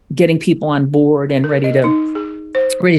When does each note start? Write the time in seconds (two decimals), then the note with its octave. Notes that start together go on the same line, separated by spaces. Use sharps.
1.44 A#4
1.64 D#5
1.84 D#4
2.15 G#4
2.55 C5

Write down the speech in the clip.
getting people on board and ready to, ready